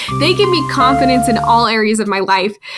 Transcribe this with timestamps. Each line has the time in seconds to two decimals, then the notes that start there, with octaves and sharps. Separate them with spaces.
0.08 C2 C3 D6
0.44 C6
0.80 D2 D3 F5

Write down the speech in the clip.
They give me confidence in all areas of my life.